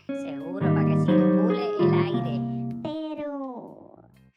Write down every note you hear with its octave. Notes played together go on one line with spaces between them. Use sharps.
C#4
G#2 D#3 G3 A3 A#3
F#3 G3 D#4 C5 C#5
G#4
A2 D#3 G3 F4
C2 A#3